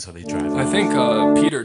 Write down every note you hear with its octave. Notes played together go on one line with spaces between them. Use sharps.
D2 D3 A3 D4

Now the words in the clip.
so they drive. I off. think uh, Peter